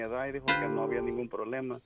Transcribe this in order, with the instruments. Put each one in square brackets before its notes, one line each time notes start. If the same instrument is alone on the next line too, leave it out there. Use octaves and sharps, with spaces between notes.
[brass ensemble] D3 G4 [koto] F4 B4 C5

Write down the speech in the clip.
edad y dijo que no había ningún problema.